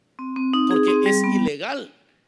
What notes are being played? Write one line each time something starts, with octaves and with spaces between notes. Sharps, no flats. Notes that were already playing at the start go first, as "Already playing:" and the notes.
C4
C4
D#4
G#4
C4
G3
B3